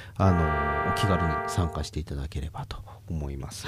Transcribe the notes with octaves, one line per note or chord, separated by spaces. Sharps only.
A3 A#3 G4